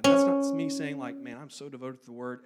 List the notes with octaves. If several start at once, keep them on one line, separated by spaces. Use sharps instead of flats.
C#4